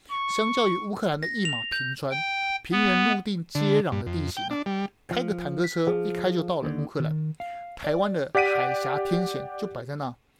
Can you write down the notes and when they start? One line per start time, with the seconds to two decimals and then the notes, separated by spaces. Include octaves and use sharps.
0.11 C#6
1.23 A#6
1.45 F7
1.72 G6
2.11 G5
2.72 B3
3.55 D3
3.92 G2
4.07 F2
4.37 G5
4.51 D4
4.66 G3
5.11 F3
5.64 B6
5.87 F3 G#4
6.63 D#2 D3
7.00 D#3
7.40 F5
7.84 D5
8.35 G4 D5 F#5 B6 D7 D#7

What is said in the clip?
相较于乌克兰的一马平川、平原陆地接壤的地形啊，开个坦克车一开就到了乌克兰。台湾的海峡天险就摆在那，